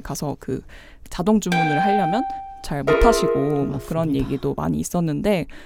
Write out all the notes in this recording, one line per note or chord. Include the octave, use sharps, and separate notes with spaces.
G5
F4 G#4 A#4 E5